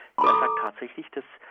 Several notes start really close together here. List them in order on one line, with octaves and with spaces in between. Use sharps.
B5 A#5 A4 D6